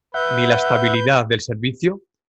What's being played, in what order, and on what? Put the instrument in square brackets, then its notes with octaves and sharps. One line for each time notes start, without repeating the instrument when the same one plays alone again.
[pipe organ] B4 G6 [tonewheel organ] E5 F#5